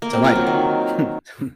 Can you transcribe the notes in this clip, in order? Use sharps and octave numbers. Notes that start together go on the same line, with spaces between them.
A#3
C4
F4
F#3
D#3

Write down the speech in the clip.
じゃないのよ。う